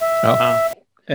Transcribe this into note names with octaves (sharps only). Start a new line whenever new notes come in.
E5